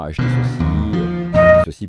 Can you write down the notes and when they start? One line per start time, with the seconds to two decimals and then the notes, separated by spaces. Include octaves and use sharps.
0.19 B2 D3
0.60 D#2
0.93 F3
1.34 F2 A#2 D#5